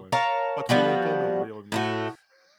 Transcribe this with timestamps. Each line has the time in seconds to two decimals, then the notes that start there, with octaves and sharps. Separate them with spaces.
0.12 A#4 C#5 F5 A5
0.69 F3 G3 B3 F#4
1.72 A2 A3 F#4